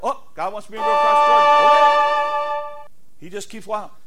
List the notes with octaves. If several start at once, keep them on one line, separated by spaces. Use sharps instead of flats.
D5 A5